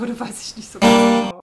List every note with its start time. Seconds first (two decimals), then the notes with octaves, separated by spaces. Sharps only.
0.82 G3 A#3 D4